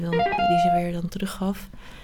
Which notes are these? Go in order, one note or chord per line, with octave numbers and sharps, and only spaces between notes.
A#4
F5
G4
G#5
F5